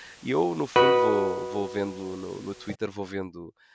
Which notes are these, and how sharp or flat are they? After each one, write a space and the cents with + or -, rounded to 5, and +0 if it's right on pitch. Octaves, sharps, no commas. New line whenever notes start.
F#4 +0 B4 -15 D#5 +0